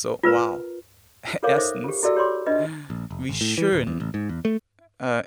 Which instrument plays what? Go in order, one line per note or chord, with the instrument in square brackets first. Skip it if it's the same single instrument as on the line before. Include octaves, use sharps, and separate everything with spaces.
[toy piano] F4 A#4 B4 A#5
F4 A4 A#4 C#5 F5 D6
D#4 C5 E5 D6 D#6
F4 G4
E4 F#4 A4 D5 E5 E6
G4 C#5 B5 C6 D6
D4 F4 B4 D#5 E5
[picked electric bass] A#1
F1
G#1
A2
E3
D1
E2
A1
G#2
E2
A3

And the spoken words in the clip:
so, wow. Erstens, wie schön äh,